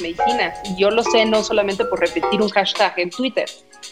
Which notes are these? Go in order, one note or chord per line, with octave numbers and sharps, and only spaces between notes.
A#4 C5 C#5 F#5 G#5
F4 G#4 A4 A5
A#4 B4
F#4 G#4 B4 G5 A#5